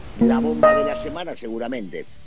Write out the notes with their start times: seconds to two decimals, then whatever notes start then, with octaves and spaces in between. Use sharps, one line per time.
0.21 A#3
0.63 D#5